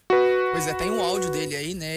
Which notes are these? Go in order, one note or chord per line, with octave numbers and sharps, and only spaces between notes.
F#4 B4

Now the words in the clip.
Pois é, tem um áudio dele aí, né?